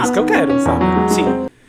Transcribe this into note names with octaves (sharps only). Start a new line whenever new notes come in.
B3
D#3
C#4
C#4
E2
F#3
G#3
G#3
C4